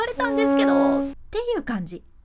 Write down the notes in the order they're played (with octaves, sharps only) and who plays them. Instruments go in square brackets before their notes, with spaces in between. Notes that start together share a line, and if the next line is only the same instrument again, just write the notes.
[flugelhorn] C#4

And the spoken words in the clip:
たんですけどっていう感じ。